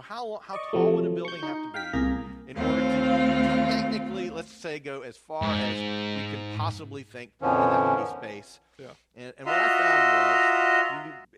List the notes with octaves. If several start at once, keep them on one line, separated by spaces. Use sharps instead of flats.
D5 D#5 C#6
C3 F3 F#3 A3
C#6 G6
D#4
F5 G5 B6
C2 A#3 G#4 A#5
D#2 A3 C4 F4 F5
G#2
F2 A#2 D3 E3 F3 C#4
F4 F#4 D#5 E5 A#5 C6